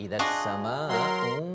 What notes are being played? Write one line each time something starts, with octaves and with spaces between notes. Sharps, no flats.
D4 F4 F#4 G#4 D#5
F#3 A#4 C6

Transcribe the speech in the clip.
idza samaa'u